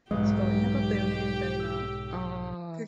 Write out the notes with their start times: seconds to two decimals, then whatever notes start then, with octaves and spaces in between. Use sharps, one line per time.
0.11 B1 G#2 G#3 G4
1.60 E6